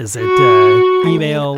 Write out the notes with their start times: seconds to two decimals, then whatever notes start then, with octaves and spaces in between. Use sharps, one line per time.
0.20 F#4 C#6